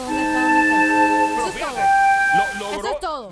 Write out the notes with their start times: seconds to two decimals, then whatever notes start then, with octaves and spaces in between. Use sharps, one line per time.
0.08 G#2 D#4 A5
1.76 G5